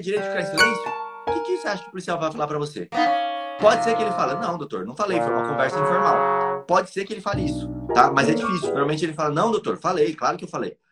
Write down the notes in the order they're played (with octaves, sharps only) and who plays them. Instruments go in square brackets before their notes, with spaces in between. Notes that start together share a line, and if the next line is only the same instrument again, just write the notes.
[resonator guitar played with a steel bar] G3
[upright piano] A#4 C#6 [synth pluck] F#6 C#7 D7
[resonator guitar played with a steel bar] A5
[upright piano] A#4 G#5
[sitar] A#3 B3 D#4
C#4
G#2 C3 F3
[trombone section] A#2
C#3 F#3
[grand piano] B1 D4
F4 G4 A#4 D#5 G#5 A#5
A#3 B3 A4 C#5 D5
C#6 D6 F6 G6
E4 G4 G#4 B4 D5 F#5